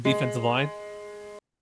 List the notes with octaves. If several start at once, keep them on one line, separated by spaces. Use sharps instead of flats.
G#3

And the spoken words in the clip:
defensive line?